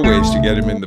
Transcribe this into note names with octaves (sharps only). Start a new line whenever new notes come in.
D1 A1 E2 A3
C2 C#3
F#1 A#2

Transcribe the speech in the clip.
ways to get him in the